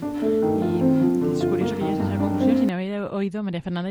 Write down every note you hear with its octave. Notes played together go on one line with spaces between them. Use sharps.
D4
A3
D#3
F4
C4
F3
D3
F4
A#3
D#3
G2
D4
C4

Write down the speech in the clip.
Y mm, es curioso que llegues a esa conclusión sin haber oído a María Fernanda